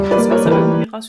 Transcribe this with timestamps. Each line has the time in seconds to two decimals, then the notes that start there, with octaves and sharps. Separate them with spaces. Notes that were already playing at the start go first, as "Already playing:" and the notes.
Already playing: G3
0.11 B4 D5
0.18 A#3
0.31 A#4 C#5
0.45 E3 A#4
0.51 G4 B4